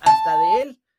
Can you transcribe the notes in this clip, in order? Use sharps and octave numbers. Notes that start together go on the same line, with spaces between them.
A5